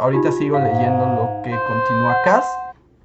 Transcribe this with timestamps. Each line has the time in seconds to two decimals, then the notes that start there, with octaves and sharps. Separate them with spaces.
0.13 D#4 F4 G4
0.54 G#2 F5
1.52 C5
2.10 F#5